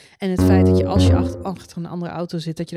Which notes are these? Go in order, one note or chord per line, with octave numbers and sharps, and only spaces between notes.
F#2
F#2
F2